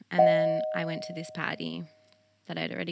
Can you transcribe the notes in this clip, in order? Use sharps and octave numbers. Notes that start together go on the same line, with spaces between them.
D#5 F#5